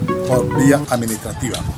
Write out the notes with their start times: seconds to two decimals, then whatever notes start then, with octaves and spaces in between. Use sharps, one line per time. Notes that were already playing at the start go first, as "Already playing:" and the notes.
Already playing: B3
0.08 F#3 C#5
0.32 D3 B4
0.51 B4
0.55 D3 A#4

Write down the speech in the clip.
por vía administrativa.